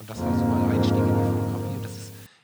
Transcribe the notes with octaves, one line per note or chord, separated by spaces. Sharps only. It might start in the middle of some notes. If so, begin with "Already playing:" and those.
F2 G#2 D3 F3 A#3